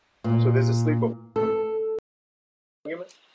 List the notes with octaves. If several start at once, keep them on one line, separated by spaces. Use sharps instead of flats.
A#2
A4